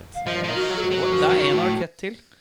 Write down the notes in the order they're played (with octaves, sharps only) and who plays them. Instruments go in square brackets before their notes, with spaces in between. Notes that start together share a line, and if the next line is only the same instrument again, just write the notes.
[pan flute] F5
[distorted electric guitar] F3 [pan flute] D#5
[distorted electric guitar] F3
D#3
[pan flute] F#4
[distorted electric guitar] F#3
[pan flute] A4
F#4
[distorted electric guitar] F#3
F3
F3
D#3
A2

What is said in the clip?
Yes, Yes, yes, Og det er en Arquette til.